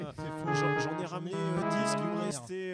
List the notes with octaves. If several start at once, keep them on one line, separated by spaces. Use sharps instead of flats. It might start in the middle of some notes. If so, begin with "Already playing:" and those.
D#3
D3 G#4
D#3
E3
G3
G#3 E4